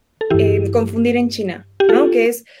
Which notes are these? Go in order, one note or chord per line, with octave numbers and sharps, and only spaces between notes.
A4
G2 E3 E4 G4
G4
F4 A4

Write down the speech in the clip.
eh, confundir en China, ¿no? Que es